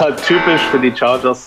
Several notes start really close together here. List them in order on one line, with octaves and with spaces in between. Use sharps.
E3 F#3 E2 A2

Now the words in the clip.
halt typisch für die Chargers,